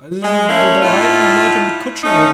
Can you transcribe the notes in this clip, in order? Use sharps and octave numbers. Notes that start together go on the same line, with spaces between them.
G#3
A3 A#3 C#4 E4
A2 A3 D#4 F4
A3 C#4 D#4